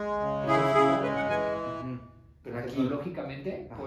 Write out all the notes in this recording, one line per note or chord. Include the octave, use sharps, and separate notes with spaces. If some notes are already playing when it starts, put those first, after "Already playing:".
Already playing: G#3
C#3
E4 G#4
C#3 G#4
G#3 B4
F#5
E3 G#5